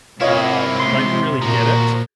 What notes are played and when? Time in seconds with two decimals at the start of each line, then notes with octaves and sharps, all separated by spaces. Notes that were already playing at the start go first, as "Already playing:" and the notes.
0.21 C3 A#3 E4 F4 C#5 D#5
0.80 G#2 C6
1.42 A#2 F3 F#4 A#5